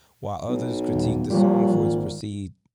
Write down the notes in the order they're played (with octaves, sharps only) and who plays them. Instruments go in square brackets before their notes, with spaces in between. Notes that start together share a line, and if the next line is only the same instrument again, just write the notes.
[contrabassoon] B1
[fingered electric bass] D#1
[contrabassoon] A#2 [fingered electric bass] F3 G3
[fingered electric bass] G#1